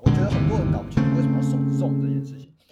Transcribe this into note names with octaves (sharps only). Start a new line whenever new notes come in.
A#2 D3 G#3 C4
G1 D#2 C3 E3
C#3 A3 C4